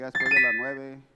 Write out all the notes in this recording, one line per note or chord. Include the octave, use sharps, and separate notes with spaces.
A6
C7
A6
D#7
B6